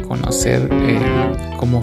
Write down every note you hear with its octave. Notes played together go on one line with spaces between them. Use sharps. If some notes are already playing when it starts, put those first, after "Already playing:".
Already playing: F#3
C#4 F#4 C5
C#3 F#3
C3
C#4 F#4